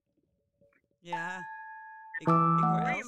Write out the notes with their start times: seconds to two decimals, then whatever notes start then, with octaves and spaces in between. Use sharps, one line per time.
1.13 A5 G#6
2.27 E3 A5 D6 E6
2.63 A3 F#5